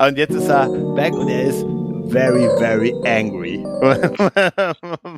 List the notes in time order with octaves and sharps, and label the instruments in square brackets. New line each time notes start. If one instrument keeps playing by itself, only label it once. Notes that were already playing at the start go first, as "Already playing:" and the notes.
Already playing: [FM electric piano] C#5
[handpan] D#3 F#3 A#3 D#4 F#4
[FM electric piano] C#5
C5
A#4
[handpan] D3 F#3 A3 D4
[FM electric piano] G#4
[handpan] D3 F#3 A3 D4 [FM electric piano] A4
[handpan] D3 F3 A#3
D3 F3 A#3
[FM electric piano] D5
C#5
C5
B4
[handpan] G3 C4 E4 G4 [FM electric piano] A#4
[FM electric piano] B4
[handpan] G3 C4 E4 G4 [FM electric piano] C5
[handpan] G3 B3 D#4 G4
[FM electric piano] D5
C#5
C5
[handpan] G3 B3 D#4 G4 [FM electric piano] B4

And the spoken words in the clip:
und jetzt ist er back und er ist very, very angry. Oder